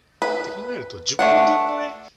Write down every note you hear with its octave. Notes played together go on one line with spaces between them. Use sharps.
B4
A3 D4 F#5